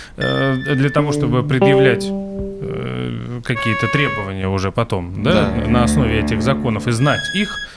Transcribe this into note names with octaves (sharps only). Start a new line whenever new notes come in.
A6
D3
G3
C#5
D2
G#6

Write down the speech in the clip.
для того, чтобы предъявлять какие-то требования уже потом, да, Да. на- основе этих законов и знать их,